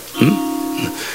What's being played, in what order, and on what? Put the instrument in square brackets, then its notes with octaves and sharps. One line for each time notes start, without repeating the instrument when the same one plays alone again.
[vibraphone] C#4 D#4 F4 F5 A#5